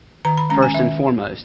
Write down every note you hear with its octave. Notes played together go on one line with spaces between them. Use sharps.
D#3 A#5
B5
G#3 C#4 A#5
G#5
D#3 E5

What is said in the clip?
first and foremost.